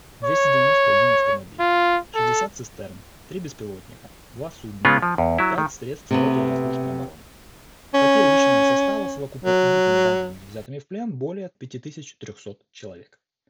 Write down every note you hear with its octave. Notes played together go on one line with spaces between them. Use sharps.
C#5
F4
A4
C#3 G#3 B3 C#4 F4
F3
E2
F#3 E4
D#3
C3 A3 B3
C#4
F#3